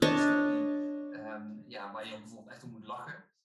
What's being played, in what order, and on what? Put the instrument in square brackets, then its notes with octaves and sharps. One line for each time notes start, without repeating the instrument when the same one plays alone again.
[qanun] D4 C#5 D#5 A5